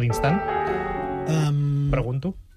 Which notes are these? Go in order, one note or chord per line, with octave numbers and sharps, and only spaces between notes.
D#2 G4 A4
G4 A4
D#2
F#4 G#4
F#3 F#4 G#4
C#3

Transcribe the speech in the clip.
l'instant? Um, Pregunto.